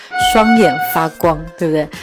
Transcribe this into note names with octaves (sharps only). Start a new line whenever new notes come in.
F#5